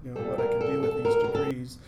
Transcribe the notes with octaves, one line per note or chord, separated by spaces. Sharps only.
A#2 G3 A4
A#4
A4
A4
A#4
A#4
A4